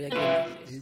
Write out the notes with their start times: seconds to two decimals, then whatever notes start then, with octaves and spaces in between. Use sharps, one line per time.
0.12 B4
0.16 F4
0.19 E5